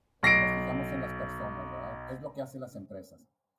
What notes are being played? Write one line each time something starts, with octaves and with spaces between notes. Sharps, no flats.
B1 A#6 C7 D7